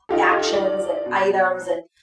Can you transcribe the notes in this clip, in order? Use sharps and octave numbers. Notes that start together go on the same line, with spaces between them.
D#4 F4 G4 A4
D5
B2